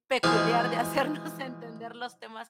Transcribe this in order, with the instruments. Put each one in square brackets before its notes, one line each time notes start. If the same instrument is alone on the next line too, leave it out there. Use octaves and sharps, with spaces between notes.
[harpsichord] B2 E3 F3 G#3 F5 G#5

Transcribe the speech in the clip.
peculiar de hacernos entender los temas